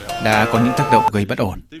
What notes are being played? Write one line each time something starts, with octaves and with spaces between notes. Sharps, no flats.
F4
A#2
F3
A4